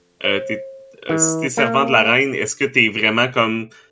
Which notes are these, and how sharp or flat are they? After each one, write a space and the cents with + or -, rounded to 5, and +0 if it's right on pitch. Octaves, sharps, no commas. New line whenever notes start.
C5 +45
E3 -40
A#3 -30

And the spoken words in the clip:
euh, euh, si t'es servant de la reine, est-ce que t'es vraiment comme